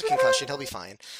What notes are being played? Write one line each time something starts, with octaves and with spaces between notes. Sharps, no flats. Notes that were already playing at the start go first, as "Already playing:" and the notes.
A4
F#5
C5